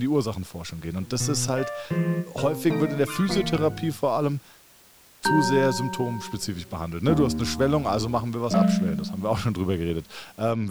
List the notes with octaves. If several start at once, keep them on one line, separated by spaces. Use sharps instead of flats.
B2
D5 F5
E3 F3 G#3 C5
C3 C4 A#4
D3 E3 A3 D#4 A#6 D7
C6 D6 D#6 F6 F#6 A6
A1 E3 A#3 F4 B6 C#7
G#2 F#5
F#3 G3 A#5 G6
D#2
F#3 G#3